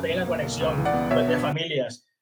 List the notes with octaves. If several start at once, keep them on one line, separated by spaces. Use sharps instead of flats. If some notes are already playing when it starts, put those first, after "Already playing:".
Already playing: F#2
B1
A#3
B1
C#2
E3
D5 F#5
B3
B2 C#5 E5
D4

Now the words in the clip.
pequeña conexión de familias.